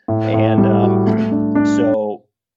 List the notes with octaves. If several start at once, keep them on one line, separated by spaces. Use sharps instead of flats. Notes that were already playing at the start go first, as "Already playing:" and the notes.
A2
A2
G3
F#4
A3
D4
D4